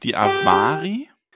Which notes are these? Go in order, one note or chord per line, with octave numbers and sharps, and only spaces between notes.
G4